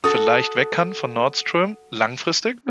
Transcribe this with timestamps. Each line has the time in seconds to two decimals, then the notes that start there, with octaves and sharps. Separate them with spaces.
0.04 F#4 A4 D#6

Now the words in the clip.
vielleicht weg kann von Nordstream, langfristig. Mhm.